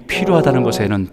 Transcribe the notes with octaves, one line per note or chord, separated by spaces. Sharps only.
B2 F3 F#3 F#4 G#4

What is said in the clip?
필요하다는 것에는